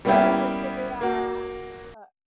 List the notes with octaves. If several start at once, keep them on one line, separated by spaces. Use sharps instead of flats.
G3 A#3 B3 C#4 E4 G4
A#3 F#4